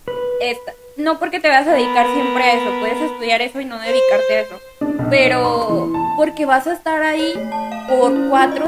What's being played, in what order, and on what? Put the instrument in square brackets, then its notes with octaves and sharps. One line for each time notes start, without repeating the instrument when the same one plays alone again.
[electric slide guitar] B4
[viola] B3 A#4
[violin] C5
[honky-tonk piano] D4
B1
C6
E3
A5
[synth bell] C7
C#5
A3
A5
F5
C5
C#4
E4
F4
D#5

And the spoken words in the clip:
está- no porque te vas a dedicar siempre a eso, puedes estudiar eso y no dedicarte a eso, pero porque vas a estar ahí por cuatro